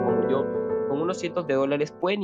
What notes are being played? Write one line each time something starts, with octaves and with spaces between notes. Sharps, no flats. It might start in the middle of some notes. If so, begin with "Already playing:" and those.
Already playing: A2 F#3 B3 F#4 G4 B4 C5 D5
A4
B4
B4
A4
A4